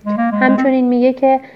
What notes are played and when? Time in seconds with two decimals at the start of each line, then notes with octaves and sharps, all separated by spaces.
0.05 G#3
0.18 A#3
0.32 G#3
0.47 G#3
0.58 C4